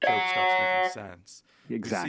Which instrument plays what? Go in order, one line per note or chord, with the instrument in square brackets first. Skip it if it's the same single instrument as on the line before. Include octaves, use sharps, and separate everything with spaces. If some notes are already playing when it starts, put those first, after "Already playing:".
[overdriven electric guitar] C#5 F#5